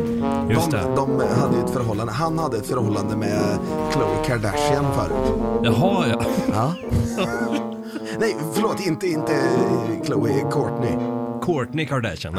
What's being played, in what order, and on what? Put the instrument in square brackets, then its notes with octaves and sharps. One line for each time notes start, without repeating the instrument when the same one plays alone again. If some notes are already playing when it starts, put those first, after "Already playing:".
Already playing: [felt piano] A#3 A#4
[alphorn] C#3
C#3
C3
[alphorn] B2 [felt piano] A3 A4
[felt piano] G#3 G#4
F#3 F#4
F#3 F#4
[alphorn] C3
[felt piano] F#4
[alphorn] C#3 [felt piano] G3 G4
[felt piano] A#3 A#4
F3 F4
G4
[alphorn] C#3 [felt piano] F#3 F#4
[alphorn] D#3
D3
C#3
[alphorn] C3 [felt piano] G#3 G#4
[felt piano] A3 A4
[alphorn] A#2 [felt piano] A3 A4
[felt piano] A#3 A#4
[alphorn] A#2 [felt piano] B3 B4
[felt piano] C4 C5
[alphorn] B2 [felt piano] A#3 A#4
[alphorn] A#2
[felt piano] G#4
A3 A4
[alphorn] A2
[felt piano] G#3 G#4
D#4
[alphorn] A#2 [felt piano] E3 E4
[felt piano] E3 E4
F3 F4
G4
F#3 F#4
F3 F4
E3 E4
D#3 D#4
D3 D4
[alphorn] A#2 [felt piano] C#3 C#4
[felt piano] A#3
B2 B3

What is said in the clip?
just De, det. de hade ju ett förhållande, han hade ett förhållande med Khloe Kardashian förut. Jaha, ja. Ja. Nej, förlåt, inte, inte eh, Khloe, Courtney. Courtney Kardashian,